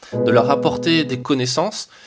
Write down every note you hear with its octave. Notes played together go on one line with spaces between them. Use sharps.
B2 G#3 B3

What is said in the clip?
de leur apporter des connaissances